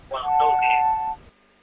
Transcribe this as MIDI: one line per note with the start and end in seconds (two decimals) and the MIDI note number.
0.24 1.10 78
0.24 1.10 81